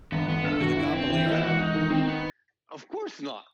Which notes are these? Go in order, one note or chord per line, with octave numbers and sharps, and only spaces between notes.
G1 B3
G1 B3
G2 A4
G1 F#4
G2 E4
G2 C4
E3 C4
E3 D#4
E4
E1 F#4
E1 D#4
D#3 D#4
D#3 C4
B3